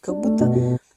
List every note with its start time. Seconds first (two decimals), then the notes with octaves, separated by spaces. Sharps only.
0.09 D4
0.24 A3
0.40 B2
0.55 B2